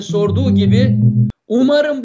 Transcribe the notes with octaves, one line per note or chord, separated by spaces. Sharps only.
E3
G2
G3
A#2
G#3
B2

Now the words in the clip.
sorduğu gibi umarım